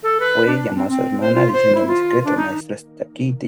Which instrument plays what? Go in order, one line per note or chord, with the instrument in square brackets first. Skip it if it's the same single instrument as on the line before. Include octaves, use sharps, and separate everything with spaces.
[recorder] A4
B4
D4
C4
C4
C5
F4
C5
E4
F4
D4
D#4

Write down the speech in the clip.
fue y llamó a su hermana diciéndole en secreto, el maestro está aquí y te